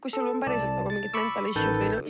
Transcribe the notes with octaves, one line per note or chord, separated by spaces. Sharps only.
A4
C2 D5 A5
A6
B5 C#6 D6 E6
A1 D#3 A4 B4 G6 A6